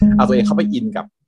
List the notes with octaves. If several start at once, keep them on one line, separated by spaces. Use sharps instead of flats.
G#3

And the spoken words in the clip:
เอาตัวเองเข้าไปอินกับ